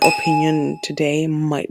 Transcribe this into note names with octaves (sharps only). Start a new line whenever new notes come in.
G#5 E7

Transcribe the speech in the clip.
opinion today might